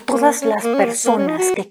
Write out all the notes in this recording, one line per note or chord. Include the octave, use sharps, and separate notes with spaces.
A#3
C#4
A#3
C#4
A#3
A#3
C#4
D#4
F#4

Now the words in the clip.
todas las personas que